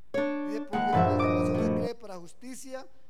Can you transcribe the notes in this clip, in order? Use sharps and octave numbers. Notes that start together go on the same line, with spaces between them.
D4 C#5
D#2 G#3 F#5
A#1 G2 F3 B4 D5 E5
D#5 D6
B2 A3